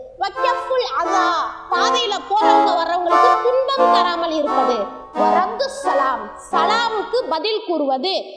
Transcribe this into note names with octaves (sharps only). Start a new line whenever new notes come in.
F4 A4 C5
E4 A4 D5 F#5
C4 F4 A#4
C#4 E4 G#4
F4 A4 D5 F#5
A#3 D4 F4
C4 D#4 F#4 A4
G#3 B3 D#4
D4 F#4 B4 D#5
G#3 C#4 F#4 A#4
D#4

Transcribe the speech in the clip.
வக்கஃபுல் அசா பாதையில போறவங்க வர்றவங்களுக்கு துன்பம் தராமல் இருப்பது வ ரத்து சலாம் சலாமுக்கு பதில் கூறுவது